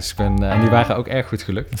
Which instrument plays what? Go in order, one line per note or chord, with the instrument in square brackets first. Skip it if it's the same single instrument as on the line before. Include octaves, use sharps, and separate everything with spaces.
[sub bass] A#1 [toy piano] G5 G#5
[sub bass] G2 [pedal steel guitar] C#4 D4 [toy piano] D#5 D#6 [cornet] G#5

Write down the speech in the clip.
Dus ik ben, eh, en die waren ook erg goed gelukt.